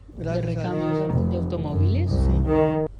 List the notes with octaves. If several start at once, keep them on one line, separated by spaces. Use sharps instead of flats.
A#1
D#3
F1
F#2
C2
D#3